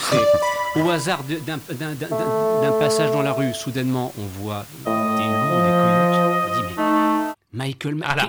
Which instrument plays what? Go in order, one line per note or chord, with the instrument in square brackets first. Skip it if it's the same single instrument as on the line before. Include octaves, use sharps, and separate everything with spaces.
[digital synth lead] D5
B5
[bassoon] A3
[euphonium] A2 [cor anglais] D#5
[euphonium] F3
[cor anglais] A3 [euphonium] D#4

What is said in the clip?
C'est au hasard de- d'un- d'un d'un- d'un- d'un passage dans la rue, soudainement, on voit des loups, des coyotes. Je me dis, mais Michael, Mann, Voilà.